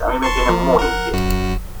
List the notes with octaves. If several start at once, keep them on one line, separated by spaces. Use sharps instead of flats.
A5 C6 C#6
F3
A#4 F#5
F#2 F#4